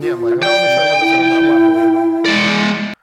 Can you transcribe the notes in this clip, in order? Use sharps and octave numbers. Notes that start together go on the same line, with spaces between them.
F4
D5 G5
E4
G#3 D5